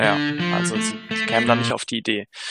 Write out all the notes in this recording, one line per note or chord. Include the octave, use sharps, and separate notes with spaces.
D3
F3
A3
A3
A3
A#2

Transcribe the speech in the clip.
Ja. Also sie, sie kämen da nicht auf die Idee.